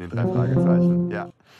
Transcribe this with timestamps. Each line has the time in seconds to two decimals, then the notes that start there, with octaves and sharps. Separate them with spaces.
0.14 A#2
0.24 F#3
0.35 B2
0.46 C3
0.56 F3